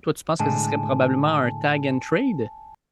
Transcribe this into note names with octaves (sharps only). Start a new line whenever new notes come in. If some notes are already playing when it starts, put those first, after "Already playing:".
A2 D3 G#3 G#5 A5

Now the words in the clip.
Toi, tu penses que ce serait probablement un tag and trade?